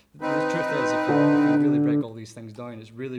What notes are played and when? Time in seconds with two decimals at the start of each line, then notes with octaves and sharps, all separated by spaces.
0.21 C4 D#4 B4
1.08 D3